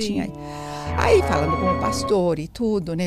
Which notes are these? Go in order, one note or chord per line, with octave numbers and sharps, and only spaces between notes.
D3 E4
E2 C#6
C#3
G2 B2 C#4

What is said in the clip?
tinha aí. Aí, falando com o pastor e tudo, né?